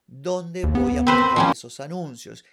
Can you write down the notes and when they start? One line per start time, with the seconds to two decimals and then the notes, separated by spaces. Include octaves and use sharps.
0.63 D#2
0.75 B3
1.07 C4 B4 C5
1.36 F3 G3 C#4